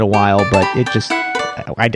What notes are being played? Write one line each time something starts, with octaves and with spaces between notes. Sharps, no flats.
G4
D5
A5
G4 B5
D5 G5
E4 F#5
B4
D5